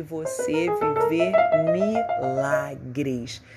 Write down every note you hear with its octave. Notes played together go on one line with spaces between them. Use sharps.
C5
B4
A#4
G#4
A4
A4
A#4
E5
E5
F5
E5
D#5
E5
F5
F5
F5
E5
D#5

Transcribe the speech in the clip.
você viver milagres.